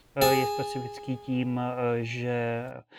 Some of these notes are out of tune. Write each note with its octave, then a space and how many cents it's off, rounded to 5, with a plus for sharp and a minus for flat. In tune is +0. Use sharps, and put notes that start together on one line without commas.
G#4 -15 A5 +0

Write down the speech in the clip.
E, je specifický tím, že